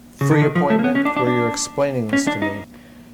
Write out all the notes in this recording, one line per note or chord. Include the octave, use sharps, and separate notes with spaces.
C#3
D3
D#3
F3
A3
A#3
B3
C#4
D4
D4
D4
C#4
D4
D#4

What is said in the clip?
free appointment where you're explaining this to me.